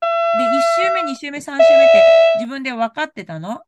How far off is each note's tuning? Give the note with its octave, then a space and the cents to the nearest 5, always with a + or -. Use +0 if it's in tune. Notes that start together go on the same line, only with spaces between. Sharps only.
E5 +35
E5 +0